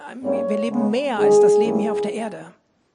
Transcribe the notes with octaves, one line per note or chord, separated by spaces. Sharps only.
G#2 G3 A#3 C#4 C#5
C#3 G#3 B3
G#2 D#3 G#3 C#4 G#4
G#2 E3 G3 A#3 C#4 G#4